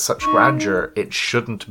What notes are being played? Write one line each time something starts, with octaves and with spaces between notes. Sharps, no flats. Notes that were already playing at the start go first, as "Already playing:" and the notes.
D#4 C#6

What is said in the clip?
such grandeur, it shouldn't